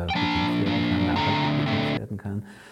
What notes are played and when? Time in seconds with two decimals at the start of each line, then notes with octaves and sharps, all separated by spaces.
0.10 G5
0.15 F3 A#3 D4 A5
0.66 F3 A#3 D4
1.16 D3 A3 C4 A#5
1.66 D3 A3 C4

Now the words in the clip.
bekämpft werden kann, nachhaltig bekämpft werden kann.